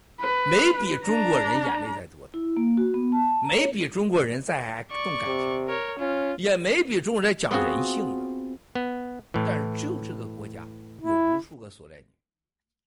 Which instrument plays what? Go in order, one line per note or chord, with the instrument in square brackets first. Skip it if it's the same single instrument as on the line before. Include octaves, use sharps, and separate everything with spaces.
[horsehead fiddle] B4
D4 A#5
[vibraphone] E4
A#3
F#4
B3
A5
A#5
C#5
[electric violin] D5 C#6
[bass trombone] C3
[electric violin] A#4 C#5
[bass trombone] C#4 [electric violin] F4
[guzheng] B3 C4 F4 F#4 G#4
[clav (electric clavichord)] B3
A2 E3
[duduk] E4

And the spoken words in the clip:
没比中国人眼泪再多的，没比中国人再动感情的，也没比中国人讲人性的，但是只有这个国家有无数个索赖女，